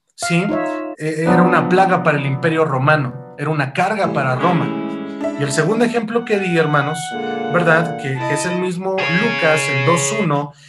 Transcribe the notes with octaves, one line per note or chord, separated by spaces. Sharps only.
F5
D#4 F4 C#5 E5
F3 F#3 B3 D4
A2 E3 G3
G#3 C#4 E4
D4 E5
F#5
A#2 D3 G#3 A#3 A4
E4 D#5 A5
G#4 C#5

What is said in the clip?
¿sí? era una plaga para el imperio romano, era una carga para Roma. Y el segundo ejemplo que di, hermanos, ¿verdad? Que, es el mismo Lucas en 2.1,